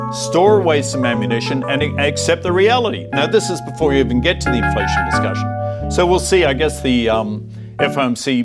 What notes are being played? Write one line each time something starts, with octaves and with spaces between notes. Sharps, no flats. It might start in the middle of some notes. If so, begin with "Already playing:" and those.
Already playing: B2 A3 A4 C#5
A2 F#3 B3
D5
C#5
B2 G#3 B3 G#4 B4
G#4
A4
B4 D5
F#2 C#3 F#3 A3
G#2 F3 G#3
B2 A3 F5 G#5
D2 C#3 F3
D2 D3 F#3 F5 G#5
F5 G#5
F#5 A5
F5 G#5
G#2 G#3 B3 D5 F#5
D2 D3 G#3
D2 C#3 F#3
A2 F#3 A3
D3 F#3 A3 D5 F#5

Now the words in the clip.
store away some ammunition, and accept the reality. Now, this is before you even get to the inflation discussion. So we'll see. I guess the um, FOMC